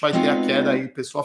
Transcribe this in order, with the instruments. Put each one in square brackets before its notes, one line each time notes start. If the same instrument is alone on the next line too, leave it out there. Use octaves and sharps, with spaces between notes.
[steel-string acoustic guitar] G#3 B3 C4 D#4 F4 F#4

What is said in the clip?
vai ter a queda aí, pessoa